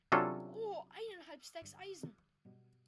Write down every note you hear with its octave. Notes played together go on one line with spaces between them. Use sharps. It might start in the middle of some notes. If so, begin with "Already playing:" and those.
C3 F#3 C#4 D4 F4 A4